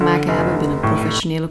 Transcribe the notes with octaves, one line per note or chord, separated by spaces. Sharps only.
D3
F1
F1
A2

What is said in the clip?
maken hebben binnen een professionele